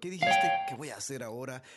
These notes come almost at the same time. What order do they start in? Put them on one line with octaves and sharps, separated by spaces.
F5 C#5 G5